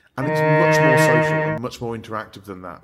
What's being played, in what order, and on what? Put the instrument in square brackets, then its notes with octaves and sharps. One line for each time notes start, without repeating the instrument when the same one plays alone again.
[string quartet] D#3